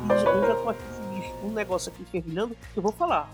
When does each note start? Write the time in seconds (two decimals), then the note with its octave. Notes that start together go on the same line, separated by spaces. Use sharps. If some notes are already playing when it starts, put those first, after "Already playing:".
Already playing: E2 B2
0.10 C5 D5
0.26 B4 C#5
0.42 A#4 C5